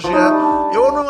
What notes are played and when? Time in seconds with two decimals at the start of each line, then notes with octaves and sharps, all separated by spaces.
0.04 F3
0.13 D#4
0.22 A3
0.30 G3
0.39 D4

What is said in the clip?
Jean. Eu não